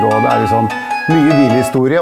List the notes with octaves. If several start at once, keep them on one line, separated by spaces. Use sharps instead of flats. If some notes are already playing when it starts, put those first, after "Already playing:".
Already playing: C#4
D6
C#4 E6
B3 A5
G#5
G#4 F#5
E5
C#4 E5